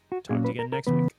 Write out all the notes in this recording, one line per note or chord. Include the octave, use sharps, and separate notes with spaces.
F#4
A#2 F#3 A#3 C#4 G#4
B4
A#4
A#4
C#3 E3 B3 B4